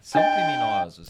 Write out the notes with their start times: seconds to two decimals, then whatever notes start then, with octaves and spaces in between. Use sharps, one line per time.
0.15 D4 D#5 G5